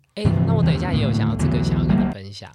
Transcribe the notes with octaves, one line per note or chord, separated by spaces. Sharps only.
G2 C3 E3 F3
D#2 C3
D#2 A2 D3
B1 E2 D3 F#3
G1 G3 A#3